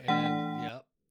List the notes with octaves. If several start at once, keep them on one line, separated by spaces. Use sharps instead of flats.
E3 A3 D4 F#5
F#5